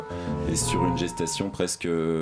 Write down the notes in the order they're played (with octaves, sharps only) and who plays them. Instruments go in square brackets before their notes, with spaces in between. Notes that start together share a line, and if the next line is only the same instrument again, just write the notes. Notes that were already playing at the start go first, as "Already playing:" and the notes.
Already playing: [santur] A4 B4
[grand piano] F2
D2
E1
E1
[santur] B4
[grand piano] F3 [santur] A#4